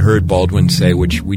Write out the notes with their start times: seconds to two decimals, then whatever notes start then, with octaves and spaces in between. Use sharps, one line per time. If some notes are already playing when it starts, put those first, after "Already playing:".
Already playing: C#3
0.14 F2 D#3
0.35 F2
0.56 C#3 F3
0.78 C#3 F3
0.99 D#2 F3
1.13 A#3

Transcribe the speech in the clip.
heard Baldwin say, which we